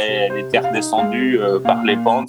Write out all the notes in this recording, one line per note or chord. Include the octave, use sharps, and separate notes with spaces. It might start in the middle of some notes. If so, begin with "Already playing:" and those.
C3
C3 C5
C3
F5
D#4
G#3 F5
C3
C3
A#2 F5
A#2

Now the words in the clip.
elle était redescendue par les pentes